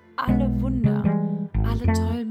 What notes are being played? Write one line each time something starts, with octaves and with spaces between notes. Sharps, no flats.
B1 G#3 B3
C#3 G#3
E3 G3 G#3
G#1
F2 A3